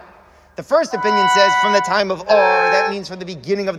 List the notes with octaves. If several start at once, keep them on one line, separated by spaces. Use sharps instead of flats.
F#5 B5
A4 C5 G5 G#5